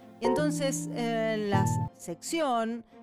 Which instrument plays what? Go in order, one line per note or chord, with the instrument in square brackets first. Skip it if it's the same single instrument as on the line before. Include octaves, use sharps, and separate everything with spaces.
[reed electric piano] F#4 A4 C5 A#5
E3 D4
G2 A#2 D#3 A5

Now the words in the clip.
Y entonces en la sección